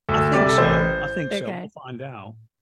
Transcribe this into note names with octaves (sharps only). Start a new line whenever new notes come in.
D2 A4
C3 G3 D5
A4
A1 C5